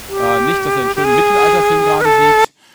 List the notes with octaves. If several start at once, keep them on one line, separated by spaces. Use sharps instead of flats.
G4
G4
G#4
B4
A4